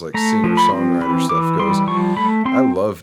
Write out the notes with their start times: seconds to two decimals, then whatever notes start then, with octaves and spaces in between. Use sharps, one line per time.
0.14 A3 A#5
0.44 F3
0.57 B5
0.72 C4
1.01 E3 B5
1.29 E3 D6
1.59 G3 C6
1.87 F3 C#6
2.17 A3 B5
2.45 C4 C6